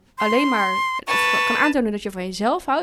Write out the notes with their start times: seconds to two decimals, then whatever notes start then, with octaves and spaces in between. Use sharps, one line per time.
0.18 C6
1.07 B4 A5 C#6